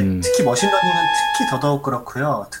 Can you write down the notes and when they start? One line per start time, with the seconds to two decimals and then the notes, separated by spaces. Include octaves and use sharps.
0.22 B4
0.60 G#5 A5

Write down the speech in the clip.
음. 특히 machine learning은 특히 더더욱 그렇고요.